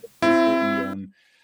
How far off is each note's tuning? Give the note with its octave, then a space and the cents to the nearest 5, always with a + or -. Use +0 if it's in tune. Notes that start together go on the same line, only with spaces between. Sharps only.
C4 +0 E4 +25